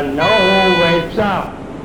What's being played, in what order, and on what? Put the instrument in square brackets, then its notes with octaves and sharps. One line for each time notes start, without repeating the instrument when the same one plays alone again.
[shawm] B4